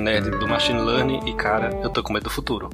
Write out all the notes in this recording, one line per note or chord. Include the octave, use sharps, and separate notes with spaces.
G2
C#5
D4
A3
G3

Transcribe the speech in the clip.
Nerd do Machine Learning. E cara, eu tô com medo do futuro.